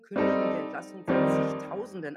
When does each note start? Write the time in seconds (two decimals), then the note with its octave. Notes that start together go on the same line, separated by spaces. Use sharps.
0.16 G3 C4 D#4 A4
1.08 F2 D#3 G3 C4 D#4